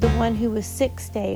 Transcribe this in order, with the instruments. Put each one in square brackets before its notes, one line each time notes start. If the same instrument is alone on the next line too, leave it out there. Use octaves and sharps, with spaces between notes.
[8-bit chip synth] D2 D3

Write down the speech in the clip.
the one who was sick stay,